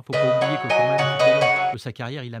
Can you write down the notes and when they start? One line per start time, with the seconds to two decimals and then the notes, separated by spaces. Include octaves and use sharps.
0.13 C#3 B4 D#5
0.41 F#3 C#5 F#5
0.70 F#3 D#5 G#5
0.98 C#3 C#5 F#5
1.19 B4 D#5
1.28 C#3
1.41 C#5 F#5
1.56 F#3